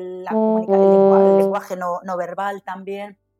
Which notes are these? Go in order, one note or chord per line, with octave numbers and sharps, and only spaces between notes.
A3
G3